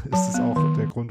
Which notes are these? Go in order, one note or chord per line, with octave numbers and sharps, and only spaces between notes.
F#3 A5
B3
D#3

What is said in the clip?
ist es auch der Grund,